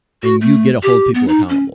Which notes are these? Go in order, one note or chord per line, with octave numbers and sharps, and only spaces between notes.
F#4
A3
G4
B3
D#4
C#4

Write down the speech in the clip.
and you get to hold people accountable.